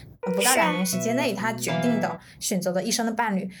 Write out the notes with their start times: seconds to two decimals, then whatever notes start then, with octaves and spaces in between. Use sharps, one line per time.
0.23 A#4 B4
0.62 B4 C#6
0.93 B2 E5
1.40 B2
1.68 E3 A#3 F5
1.85 E5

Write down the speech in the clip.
不到两年时间内，他决定的选择的一生的伴侣。